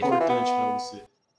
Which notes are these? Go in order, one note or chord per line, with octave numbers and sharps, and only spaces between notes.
B3
F4
E3
B3